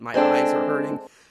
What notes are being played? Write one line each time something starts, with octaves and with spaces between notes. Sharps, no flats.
G#3 C4 D4 A4